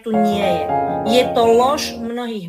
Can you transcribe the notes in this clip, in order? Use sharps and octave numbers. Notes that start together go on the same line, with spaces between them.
F3 C#5 F5
F2
D#5 G5
F2
C#3 F5 G#5
F3 D#5 G5
F2 C#5 F5
F3 D#5 G5
D#2 C#5 F5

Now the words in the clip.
tu nie je. Je to lož mnohých